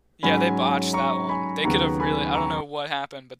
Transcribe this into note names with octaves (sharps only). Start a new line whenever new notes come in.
G#2 F#3 C#4 G#5 B5
A#5 C#6
G#5 B5
D#2 C#3 F#3 B3 A#5 C#6
G#5 B5
A#5 C#6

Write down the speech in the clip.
yeah they botched that one they could have really i don't know what happened but